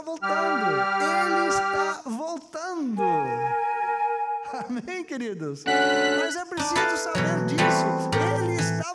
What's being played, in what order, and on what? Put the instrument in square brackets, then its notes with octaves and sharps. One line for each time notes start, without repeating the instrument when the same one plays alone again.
[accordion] G3 G4 F6
[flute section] A#4 G#5
[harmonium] C#4 A4 [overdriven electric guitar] D4 F#4 [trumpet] F#5 [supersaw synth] F#6 B6
[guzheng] D4 D#4
E4 A4 B4 D#5 F5 A5
B2 E3 F#3
E3 G3 A3 B3 C4 F#4
A2 G4 A#4
E3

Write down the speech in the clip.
voltando, Ele está voltando. Amém, queridos? Mas é preciso saber disso. Ele está